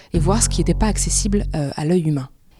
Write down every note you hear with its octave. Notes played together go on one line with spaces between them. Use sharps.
F#1 C#3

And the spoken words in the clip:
et voir ce qui n'était pas accessible à l'œil humain?